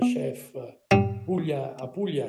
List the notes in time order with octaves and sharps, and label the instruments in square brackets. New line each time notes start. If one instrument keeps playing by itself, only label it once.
[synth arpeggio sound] B3
[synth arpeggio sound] G2 A#2 [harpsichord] G3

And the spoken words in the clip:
chef Puglia, a Puglia